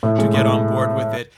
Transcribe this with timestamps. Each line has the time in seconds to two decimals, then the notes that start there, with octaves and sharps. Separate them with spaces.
0.03 A2
0.18 G#3
0.34 A2